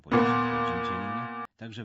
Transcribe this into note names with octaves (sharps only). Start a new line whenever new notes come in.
A#2 B3